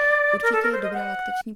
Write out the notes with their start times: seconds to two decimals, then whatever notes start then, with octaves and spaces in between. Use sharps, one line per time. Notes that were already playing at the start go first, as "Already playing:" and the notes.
Already playing: D5
0.43 A#4
0.53 A4
0.63 A#4
0.72 C5
0.83 D#5
0.93 F#5